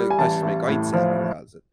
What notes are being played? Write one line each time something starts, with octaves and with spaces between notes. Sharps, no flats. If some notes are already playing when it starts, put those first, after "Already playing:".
Already playing: G3
G#5
A1 A5
A1
A2
F3